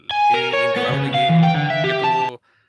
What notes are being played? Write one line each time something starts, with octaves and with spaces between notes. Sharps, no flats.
G#5
A#4
C#5
B3
C#3
F5
E3
G5
D3
E5
G4
A5